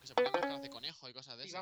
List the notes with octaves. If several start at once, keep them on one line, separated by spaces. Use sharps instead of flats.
B3
G4
F3
C#4